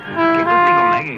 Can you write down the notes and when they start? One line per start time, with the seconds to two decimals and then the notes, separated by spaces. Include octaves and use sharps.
0.17 E4
0.45 F4